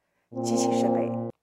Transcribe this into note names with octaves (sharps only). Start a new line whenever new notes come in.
A#2 C4